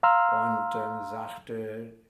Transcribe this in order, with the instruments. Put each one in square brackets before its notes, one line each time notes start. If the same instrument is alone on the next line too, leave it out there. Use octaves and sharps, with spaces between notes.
[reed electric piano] F5 A#5 C6 E6 F6